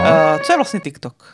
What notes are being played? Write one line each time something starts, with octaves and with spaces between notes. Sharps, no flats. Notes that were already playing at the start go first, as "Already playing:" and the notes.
Already playing: C#5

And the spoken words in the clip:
Uh, co je vlastně TikTok?